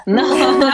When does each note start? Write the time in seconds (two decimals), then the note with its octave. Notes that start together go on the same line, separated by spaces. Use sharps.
0.13 C#4 F#4
0.24 C4
0.34 D#4
0.45 C#4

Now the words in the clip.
No,